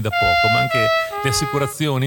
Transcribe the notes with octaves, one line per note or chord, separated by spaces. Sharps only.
F5
E5
G#4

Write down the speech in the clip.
da poco, ma anche le assicurazioni